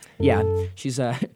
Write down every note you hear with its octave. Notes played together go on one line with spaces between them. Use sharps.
F#2 A4